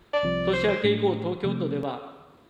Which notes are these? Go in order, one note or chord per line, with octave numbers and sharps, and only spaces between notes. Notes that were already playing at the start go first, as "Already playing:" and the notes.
D5
C2 C3 F3
C5
C5
A2 A3 D4
C3 F3 A3 C4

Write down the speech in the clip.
年明け以降、東京都では、